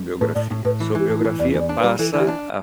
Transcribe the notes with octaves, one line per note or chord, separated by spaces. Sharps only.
A2 B4
A2 D5
A2
A2 B4
E3
E3 G4
A2
E4
E3
E2 D5
E2
D5
D4
B4
G3
E3 A4
E3
G4
D4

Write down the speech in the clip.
biografia. Sua biografia passa a